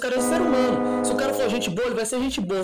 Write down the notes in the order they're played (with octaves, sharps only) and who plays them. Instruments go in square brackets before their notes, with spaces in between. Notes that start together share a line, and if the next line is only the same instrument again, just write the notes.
[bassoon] G#2 [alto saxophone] B3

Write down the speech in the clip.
cara é um ser humano. Se o cara for gente boa, ele vai ser gente boa.